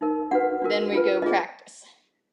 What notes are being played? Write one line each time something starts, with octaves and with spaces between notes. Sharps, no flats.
D#4 A#4
D4 F#4 B4 F#5
D4 F#4 A#4
D4 F4 B4
D4 F4 G#4 D#5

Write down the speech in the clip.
then we go practice.